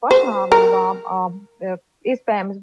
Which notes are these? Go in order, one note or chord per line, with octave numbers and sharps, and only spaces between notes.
C5
A#4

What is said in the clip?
pašnāvībām, iespējams